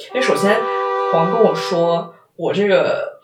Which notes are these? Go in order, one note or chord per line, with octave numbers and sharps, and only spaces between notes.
G4 B4